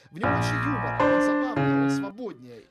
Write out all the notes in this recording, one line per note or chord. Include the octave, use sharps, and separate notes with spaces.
A#1
D4 C5
C#3